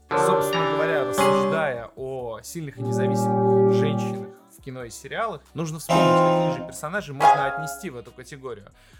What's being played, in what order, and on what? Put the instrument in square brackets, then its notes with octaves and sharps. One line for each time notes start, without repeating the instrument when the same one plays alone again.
[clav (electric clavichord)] D3 F3 [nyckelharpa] D4 G4 [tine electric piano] F#4 A#4 C#5
[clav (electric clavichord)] E3 A#5 [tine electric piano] G#6 A6
[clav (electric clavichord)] C3 G#4 [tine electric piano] G3 [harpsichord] C#4
[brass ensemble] A#2 G3 C#4 G4
[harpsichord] E3 C4 D#4 F4
[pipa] C#4 G#4 F5 G#5